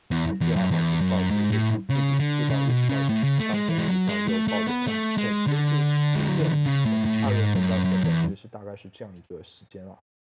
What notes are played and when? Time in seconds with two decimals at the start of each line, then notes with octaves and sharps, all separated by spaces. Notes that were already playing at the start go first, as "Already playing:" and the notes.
0.11 E2
0.41 E2
0.56 F#2
0.71 E2
1.01 F#2
1.31 G#2
1.51 A2
1.90 C#3
2.19 D3
2.50 C#3
2.69 B2
2.89 C#3
3.09 A2
3.24 C#3
3.39 A3
3.54 G#3
3.68 E3
3.78 G#3
3.88 F#3
4.08 G#3
4.28 A3
4.48 A3
4.67 B3
4.88 A3
5.17 G#3
5.47 D3
6.15 G#3
6.28 F#3
6.40 E3
6.53 D3
6.66 C#3
6.85 A2
7.06 A2
7.25 G#2
7.55 F#2
7.85 F#2
8.04 E2